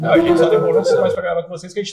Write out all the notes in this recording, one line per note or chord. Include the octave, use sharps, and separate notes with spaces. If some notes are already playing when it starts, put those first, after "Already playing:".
E4
F4
B4
A4
A#4
C5
A#4
B4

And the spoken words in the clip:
Não, a gente só demorou um pouco mais pra gravar com vocês, porque a gente